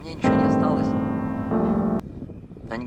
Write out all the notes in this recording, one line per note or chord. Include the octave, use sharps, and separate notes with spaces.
A1 G2 D#3 A3 C4
A#1 A#2 A3
G3
A3